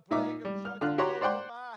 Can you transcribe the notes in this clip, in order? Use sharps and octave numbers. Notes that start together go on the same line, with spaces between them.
A#2 D#4 E5 D6
G3
F6
D3 F4 F6 F#6
F#4 G4 C#5 F#5 A#5 C6
C5 D5 F#5 G5 C6